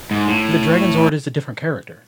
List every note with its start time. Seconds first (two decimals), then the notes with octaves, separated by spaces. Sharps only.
0.11 G#2
0.28 A2